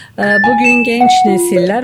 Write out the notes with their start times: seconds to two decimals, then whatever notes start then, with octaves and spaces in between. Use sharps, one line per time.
0.23 A6
0.44 G#5
0.64 E7
1.01 F#5
1.27 F4
1.56 C#5